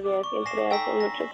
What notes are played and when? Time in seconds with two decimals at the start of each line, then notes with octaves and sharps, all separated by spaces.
0.04 D5
0.23 D5 C#6
0.46 G#5 A#6 C7 E7
0.71 D#4 A4 G5 G#5 A#5 E6 B6
1.00 A#6